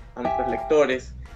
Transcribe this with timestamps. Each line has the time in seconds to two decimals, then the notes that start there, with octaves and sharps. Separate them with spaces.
0.25 G4 E5 G#5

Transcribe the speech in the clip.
a nuestros lectores